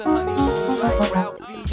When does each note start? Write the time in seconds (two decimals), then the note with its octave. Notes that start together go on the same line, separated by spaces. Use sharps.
0.05 D#4 F#4
0.27 G#4
0.37 C#4
0.47 A#4
0.68 C4 A#4
0.83 A#3
0.89 C#5
0.99 G#3
1.09 C#5
1.15 F#3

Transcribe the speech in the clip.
a honeymoon like Ralphie.